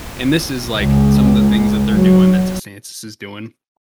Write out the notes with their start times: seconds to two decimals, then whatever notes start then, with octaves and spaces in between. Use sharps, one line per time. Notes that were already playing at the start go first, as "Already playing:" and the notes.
0.74 C#2
1.92 F#3